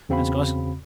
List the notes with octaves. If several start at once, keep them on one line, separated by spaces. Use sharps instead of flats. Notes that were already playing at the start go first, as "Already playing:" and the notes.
E2 C#3 C4 F#4 F5 B5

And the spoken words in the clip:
man skal også